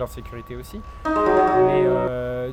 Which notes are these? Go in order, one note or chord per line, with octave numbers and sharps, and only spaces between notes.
D#4
G#3
F#3
F#3
F#3